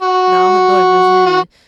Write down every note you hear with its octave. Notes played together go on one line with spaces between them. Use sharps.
F#4
F#4